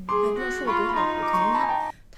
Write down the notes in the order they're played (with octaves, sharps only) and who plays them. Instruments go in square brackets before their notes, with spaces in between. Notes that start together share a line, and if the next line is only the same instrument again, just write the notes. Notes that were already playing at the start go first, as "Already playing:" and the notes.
[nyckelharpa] G#4 [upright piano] C6 D6
[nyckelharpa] F#4
[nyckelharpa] F4 [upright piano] B5 C#6
[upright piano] B5
[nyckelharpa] D#4 [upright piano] A#5 C6
[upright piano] D6
C#6
C6
A5 B5
G#5
G5 A5